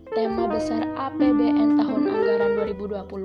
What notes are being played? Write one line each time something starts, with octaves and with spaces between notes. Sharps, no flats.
A4
G4
F4
D#4
D4
C4
D4
G4
A4
A#4
A#4
A4